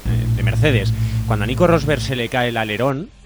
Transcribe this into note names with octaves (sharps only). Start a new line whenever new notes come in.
A#1 A2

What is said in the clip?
eh, de Mercedes, cuando a Nico Rosberg se le cae el alerón,